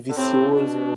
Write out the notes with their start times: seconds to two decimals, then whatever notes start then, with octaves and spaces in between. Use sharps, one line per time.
0.10 D3
0.17 A2 C3 C4
0.51 C3
0.55 B2 D4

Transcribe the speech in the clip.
vicioso, em um